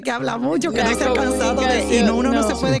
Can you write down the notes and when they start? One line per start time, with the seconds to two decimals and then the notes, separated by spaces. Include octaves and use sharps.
0.19 C#3
0.74 C#2 G#2 G4 G#4 D7
1.52 C#4
2.20 A#3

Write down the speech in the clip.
que habla mucho, que no se ha cansado de... Y no, uno no, se puede